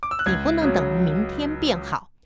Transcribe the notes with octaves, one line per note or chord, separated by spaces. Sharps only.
D6
E6
F#6
C#2 G#6
C#3 F#3